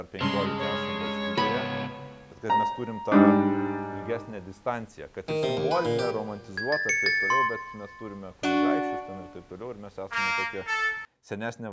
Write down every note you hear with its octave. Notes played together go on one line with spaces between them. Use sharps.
G2 C#3 G#3 C6
C#5
C#2 B3 B5
A#5
G#2 G3 D4
D#3
C3
D#2
B4
A#2
G4
G#6
A6
C#7
A6
C6
D4 F#4
A#3
A4